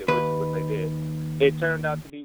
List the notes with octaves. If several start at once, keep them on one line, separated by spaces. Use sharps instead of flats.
D#2 B4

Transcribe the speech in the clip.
it, which is what they did. It turned out to be